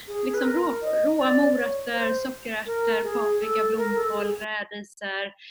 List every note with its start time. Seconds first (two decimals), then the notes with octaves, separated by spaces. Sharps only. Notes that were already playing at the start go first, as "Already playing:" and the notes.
0.08 G#4
0.34 B4
0.44 A#4
0.82 D#5
1.18 D5
1.55 C#5
1.93 C5
2.66 A#4
3.03 G#4
3.40 A4
3.77 A#4
3.95 A4
4.14 G#4